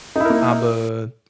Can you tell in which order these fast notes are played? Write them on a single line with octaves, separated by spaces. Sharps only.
D#4 E4 A#4 A#3